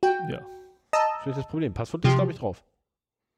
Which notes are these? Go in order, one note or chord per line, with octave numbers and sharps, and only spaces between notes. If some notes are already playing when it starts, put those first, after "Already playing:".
F#4 G5
D#5 A5 A#5 D#6 E6
C3 F3 G4